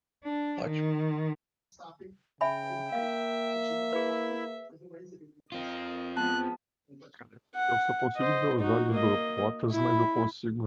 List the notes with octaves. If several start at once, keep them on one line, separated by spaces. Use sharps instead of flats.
D4
D#3
C#3 E5 G5 G#5 B5
A#3 E5 F5
E4 G#4 B4
C4 F4 A#4 D#5
F3 G#3 B3 A5 F#6
F#5
C5 D#5
D#4 F#4
A#3 D#5
E4 B5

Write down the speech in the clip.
Ótimo. Eu só consigo ver os olhos do Bottas, mas eu consigo